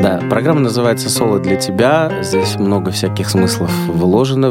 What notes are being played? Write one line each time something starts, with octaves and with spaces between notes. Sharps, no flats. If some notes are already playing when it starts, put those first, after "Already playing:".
Already playing: F3 C4
C3
C3
C3
C3
C4
C2
G3
A#4
G#2 G#4
G#2
G#2
A#3
F3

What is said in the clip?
Да, программа называется «Соло для тебя». Здесь много всяких смыслов вложено